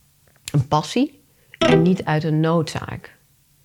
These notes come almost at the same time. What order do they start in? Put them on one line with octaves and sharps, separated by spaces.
E4 D#4 B3 G4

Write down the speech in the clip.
Een passie en niet uit een noodzaak.